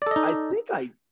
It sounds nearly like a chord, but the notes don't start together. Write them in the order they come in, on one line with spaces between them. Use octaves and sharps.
D5 A4 D#5 D#4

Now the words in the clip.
I think I,